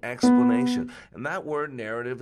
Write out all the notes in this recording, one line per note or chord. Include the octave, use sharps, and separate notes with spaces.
B3